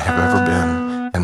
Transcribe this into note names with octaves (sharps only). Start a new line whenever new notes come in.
B3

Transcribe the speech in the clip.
have ever been in